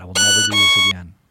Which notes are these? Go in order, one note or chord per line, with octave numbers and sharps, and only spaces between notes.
F#6
C#6